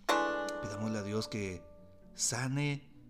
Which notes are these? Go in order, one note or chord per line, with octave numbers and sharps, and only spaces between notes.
E3 G#3 A3 D4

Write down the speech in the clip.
Pidámosle a Dios que sane,